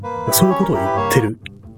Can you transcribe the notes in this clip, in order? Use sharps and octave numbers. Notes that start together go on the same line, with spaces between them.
A#3 B4
E4 G4
C#4 C#5
A#4
E4 G4 A#4
B4
A#3 C#5